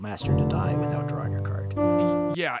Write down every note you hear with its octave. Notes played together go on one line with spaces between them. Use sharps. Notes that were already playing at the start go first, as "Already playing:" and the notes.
F1 D3
B2 D3
G2
F3 D4